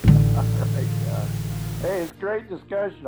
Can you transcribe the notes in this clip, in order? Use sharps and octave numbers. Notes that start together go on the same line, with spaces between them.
A1 D3